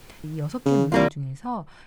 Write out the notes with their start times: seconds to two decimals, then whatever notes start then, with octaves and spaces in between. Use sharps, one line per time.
0.66 C#3
0.92 C2 G3 A#3 F4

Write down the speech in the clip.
이 여섯 개 문항 중에서